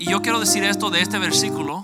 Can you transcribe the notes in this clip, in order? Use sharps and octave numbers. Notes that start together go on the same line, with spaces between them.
G#2 F4
D#4
G3
F4
G3
G#2
C3 G4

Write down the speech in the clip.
Y yo quiero decir esto de este versículo.